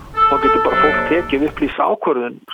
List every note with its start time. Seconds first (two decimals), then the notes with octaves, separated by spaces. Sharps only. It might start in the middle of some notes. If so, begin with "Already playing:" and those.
0.15 A4
0.41 A4
0.67 C3 F#3 A#3 D4 A4